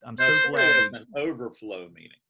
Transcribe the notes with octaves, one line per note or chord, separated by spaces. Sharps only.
C5
C5